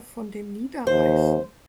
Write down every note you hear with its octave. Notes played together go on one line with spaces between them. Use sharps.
D#2 C5